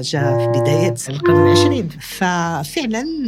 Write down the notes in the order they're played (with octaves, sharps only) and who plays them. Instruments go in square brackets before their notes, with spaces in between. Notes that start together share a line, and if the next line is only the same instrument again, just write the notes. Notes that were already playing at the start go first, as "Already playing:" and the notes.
[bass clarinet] A#2
[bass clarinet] G2 [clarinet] F4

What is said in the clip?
جاء في بداية القرن العشرين. ففعلا